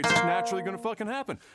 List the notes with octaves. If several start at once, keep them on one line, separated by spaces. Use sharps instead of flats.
A#3
C5
A#3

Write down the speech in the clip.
It's just naturally going to fucking happen.